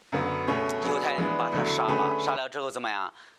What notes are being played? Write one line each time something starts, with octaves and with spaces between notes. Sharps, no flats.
F#2 D3 F#3 B3
B2 A3 C#4 G#4 C#5
F#3 B3 D4 G#4
E3 G#3 B3 D4
E2 D3 F#3 A3 E4
D3 A3 C#4 G#4 B4